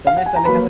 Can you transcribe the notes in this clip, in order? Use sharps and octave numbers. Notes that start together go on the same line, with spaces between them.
F5
F#5
G#5
A#5
F#3 A#3 B4 B5